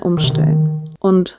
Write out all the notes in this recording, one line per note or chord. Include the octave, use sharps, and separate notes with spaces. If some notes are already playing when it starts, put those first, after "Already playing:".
D#3
C3
D#3